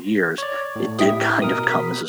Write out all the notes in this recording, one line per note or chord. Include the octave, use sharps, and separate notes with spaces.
C#5 D5
A2
E4 G4 D#5
B2 A#4 D#6
B5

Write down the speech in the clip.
years, it did kind of come as a